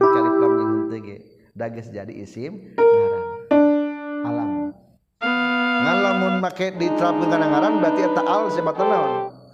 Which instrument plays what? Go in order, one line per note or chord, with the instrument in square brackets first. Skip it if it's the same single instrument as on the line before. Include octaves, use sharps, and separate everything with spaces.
[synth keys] E4 G4
[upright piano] A#4
D4
[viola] B3 F5
[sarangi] G#3 [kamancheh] D4 D#4
[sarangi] B4
[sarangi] G4 [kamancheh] A4 C5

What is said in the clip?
make alif lam jeung henteu ge. Da jadi isim ngaran. Alam. Ngan lamun make diterapkeun kana ngaran berarti eta al sebatan naon?